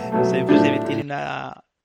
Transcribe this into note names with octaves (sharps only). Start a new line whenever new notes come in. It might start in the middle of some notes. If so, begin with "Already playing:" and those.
Already playing: B2 F#3 A3
B2 F#3 A3
A2 F3 A3 D4
A2